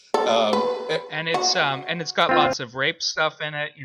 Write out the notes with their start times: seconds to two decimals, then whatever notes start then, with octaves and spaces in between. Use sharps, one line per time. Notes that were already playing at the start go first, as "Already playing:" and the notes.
0.14 A4
0.53 B4
1.34 F#4
2.29 C4 F4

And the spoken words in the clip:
Um, eh, and it's um and it's got lots of rape stuff in it you